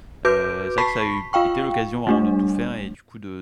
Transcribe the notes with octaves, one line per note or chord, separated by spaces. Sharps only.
F#4 B4 D6 G6 D7
A5 B5 C#6 B6 C7
F4 F5 G5 C#6
G3 A3 D4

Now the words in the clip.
c'est vrai que ça a été l'occasion vraiment de tout faire et du coup de,